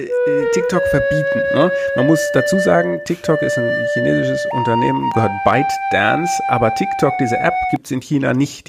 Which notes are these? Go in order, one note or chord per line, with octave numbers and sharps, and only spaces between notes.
B4
A#4
B4
C#5
D5
D5
A#5
A#5
G5
F#5